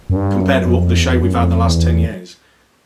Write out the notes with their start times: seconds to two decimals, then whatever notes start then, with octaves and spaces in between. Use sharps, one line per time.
0.10 F#2
0.16 G2
0.40 F#2
0.63 F2
0.98 E2
1.23 F#2
1.33 F2
1.68 E2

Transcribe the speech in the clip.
compared to what the shite we've had in the last 10 years.